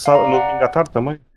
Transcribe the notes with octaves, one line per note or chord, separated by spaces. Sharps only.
F5
A#5
D5
F#5